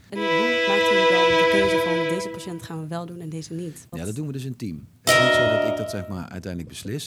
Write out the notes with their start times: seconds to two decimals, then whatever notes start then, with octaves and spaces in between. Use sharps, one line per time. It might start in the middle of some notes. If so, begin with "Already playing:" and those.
0.18 E4 B4
5.07 D2 A#4 D#5 E5